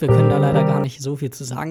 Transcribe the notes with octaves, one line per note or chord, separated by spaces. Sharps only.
A#2 G3 C4 G4 A#4
D3
D#3 G3 C4 G4 A#4